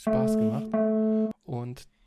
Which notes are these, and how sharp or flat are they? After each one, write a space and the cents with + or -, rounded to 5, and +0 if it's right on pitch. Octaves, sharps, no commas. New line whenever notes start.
A3 -15
A3 -15